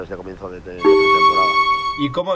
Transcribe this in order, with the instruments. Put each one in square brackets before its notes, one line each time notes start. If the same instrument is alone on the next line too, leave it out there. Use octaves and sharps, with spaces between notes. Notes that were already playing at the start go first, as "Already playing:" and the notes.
[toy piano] D#4 G4 [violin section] C#6